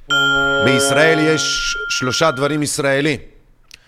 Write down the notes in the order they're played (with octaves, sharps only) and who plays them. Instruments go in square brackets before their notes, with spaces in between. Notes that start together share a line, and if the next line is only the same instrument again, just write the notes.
[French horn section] C#3 [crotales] F6 G7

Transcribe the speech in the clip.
בישראל יש שלושה דברים ישראלים.